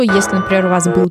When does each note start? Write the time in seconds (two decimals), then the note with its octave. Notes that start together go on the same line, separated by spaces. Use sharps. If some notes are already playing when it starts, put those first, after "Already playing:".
0.09 A2 G3 G#3 D6 F#6
0.50 F4
0.86 A#2